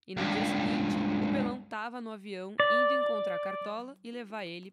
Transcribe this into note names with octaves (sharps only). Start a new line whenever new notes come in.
C#2 G2
D5